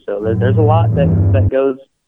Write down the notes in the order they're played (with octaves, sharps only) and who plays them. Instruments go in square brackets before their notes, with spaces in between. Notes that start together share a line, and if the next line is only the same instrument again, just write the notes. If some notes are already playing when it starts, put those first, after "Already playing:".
[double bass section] F#2 A2
E2 G2